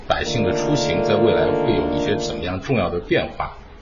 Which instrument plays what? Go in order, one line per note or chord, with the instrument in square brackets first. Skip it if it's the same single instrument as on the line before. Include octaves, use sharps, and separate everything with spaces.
[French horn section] D3 D#3 A3 A#3 D4 F4